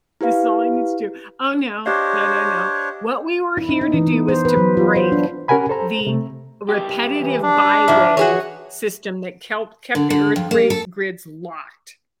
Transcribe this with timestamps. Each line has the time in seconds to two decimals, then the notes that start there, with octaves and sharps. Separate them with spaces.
0.21 E4 G4 B4 F5
1.86 D4 G4 C5 C#5 D#5 F5
3.57 E4
3.69 D#4
3.81 D#4
3.94 E3
4.07 B3
4.28 C5
4.45 B4
4.57 F#3
4.77 F4
4.96 C5
5.12 D4
5.48 C#4 G4 A#4 F#5 G#5 B5
5.69 A4 C5 A#5
6.07 C3 A3
6.69 C#2 G3 G4
7.20 E3
7.43 D4
7.88 G#2 F3 E5
8.17 E3 F#4 G#4 C#5
9.95 D3
10.10 D3
10.36 F2
10.51 A#3
10.70 A4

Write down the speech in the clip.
This is all i need to do. Oh no no no no. What we were here to do was to break the repetitive bi-wave system that kept kept the earth grids locked